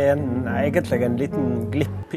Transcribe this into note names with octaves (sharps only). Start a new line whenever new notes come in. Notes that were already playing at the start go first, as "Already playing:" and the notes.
Already playing: G1 F2 C#3
G#3 C4
G3 A#3
F3 G#3
G1 G2 F3 G#3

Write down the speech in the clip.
er en, egentlig en liten glipp